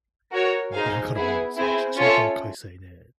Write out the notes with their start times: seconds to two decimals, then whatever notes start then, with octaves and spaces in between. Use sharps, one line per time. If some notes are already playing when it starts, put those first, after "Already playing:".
0.32 F#4 A#4 C#5
0.73 D#4 G#4 C5 F5 G#5
1.15 B3 E4 G#4
1.56 C4 E4 G#4 C5
1.97 C#4 F4 A4 C#5 E5